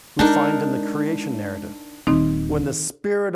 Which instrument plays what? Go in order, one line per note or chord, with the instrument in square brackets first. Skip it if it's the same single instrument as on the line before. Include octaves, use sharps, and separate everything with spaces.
[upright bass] G#3 [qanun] D4 D#4 A#4
[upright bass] D#1 [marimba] D#3 C4 D#4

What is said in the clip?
we find in the creation narrative. When the Spirit